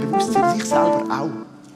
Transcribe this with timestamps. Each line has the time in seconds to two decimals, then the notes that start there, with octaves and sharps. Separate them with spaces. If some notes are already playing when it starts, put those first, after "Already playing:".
Already playing: F3 A3
0.13 G4
0.28 A3
0.35 G4
0.42 F4
0.71 D4 E4